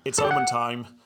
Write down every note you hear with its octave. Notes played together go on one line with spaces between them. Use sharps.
A4
G4
F#5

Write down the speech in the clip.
It's omen time.